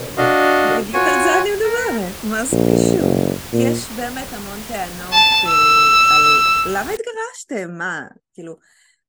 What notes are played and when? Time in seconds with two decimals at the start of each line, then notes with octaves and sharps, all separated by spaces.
0.17 D4 F#4 D#5 F5
0.94 F4 F#4 C#5 G#5
1.63 A#4
2.52 A#1
2.98 F#1
3.53 A#2
5.13 A5
5.48 E6